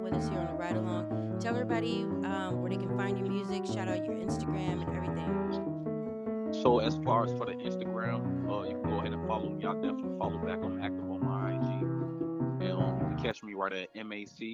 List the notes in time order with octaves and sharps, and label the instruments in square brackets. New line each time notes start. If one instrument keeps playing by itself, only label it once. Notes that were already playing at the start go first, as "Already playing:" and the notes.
Already playing: [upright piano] A3
D#2
E4
D#4
A2
D#4
A2
F#3
A2
E3
G3
F#2
D#4
B2
G3
B2
G4
G3
F#4
A2
D#4
A3
D#2
D#3
E2
E2
E2
G3
E4
D#3
A3
A3
A3
D#4
D#2
D#3
B2
B3
B3
F#3
F#3
B2
F#2
D#4
B3
E2
E2
F#3
D#3
A3
C4
F#3
E2
A3
F#2
F#2
F#2
C3
E4
C3
E3
E3
E3
C3
F#3
C2
D#2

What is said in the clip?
with us here on the ride along. Tell everybody um, where they can find your music. Shout out your Instagram and everything. So as far as for the Instagram, uh, you can go ahead and follow me. I'll definitely follow back. I'm active on my IG, and um, you can catch me right at M